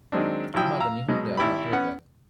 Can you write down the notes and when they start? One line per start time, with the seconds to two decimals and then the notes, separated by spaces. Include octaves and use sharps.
0.12 D#3 F#3 G#3 C4 D4
0.54 A1 F3 F#3 E4 G5 D#6
0.80 F5 A#5 E6
1.08 B2 F#3 G#3
1.37 G#1 E4 G4 B5
1.72 B3 C#4 F#5